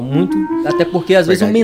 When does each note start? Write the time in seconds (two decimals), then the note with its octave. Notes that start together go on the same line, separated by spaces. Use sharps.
0.11 C#4
0.29 D#4
0.48 E4
0.67 F4